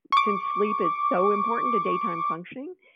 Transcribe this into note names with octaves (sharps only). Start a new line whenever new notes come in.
C#6 D6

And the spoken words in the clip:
since sleep is so important to daytime functioning,